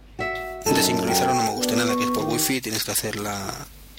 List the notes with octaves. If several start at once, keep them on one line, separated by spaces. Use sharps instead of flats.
F#4 E5
F#2 C#4 D#4 A4
F#4 A#4 G5
B3 D4
C#6
D#3 G4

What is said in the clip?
de sincronizarlo no me gusta nada, que es por wifi, tienes que hacer la,